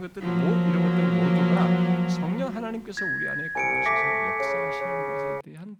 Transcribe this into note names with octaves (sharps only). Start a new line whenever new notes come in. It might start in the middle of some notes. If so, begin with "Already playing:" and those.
F3 F#3 A#3
G#6 A#6
C2 G#5 C#7 D7
A3 D6 A#6 B6
C#3
C#3